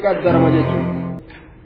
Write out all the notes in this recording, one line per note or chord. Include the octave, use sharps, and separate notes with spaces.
F2 C3